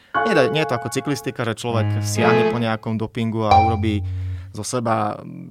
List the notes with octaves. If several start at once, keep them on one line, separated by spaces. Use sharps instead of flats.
A4 F5 G#5 C#6 F#6
G#2
F3 A3 G#4
F#2 G5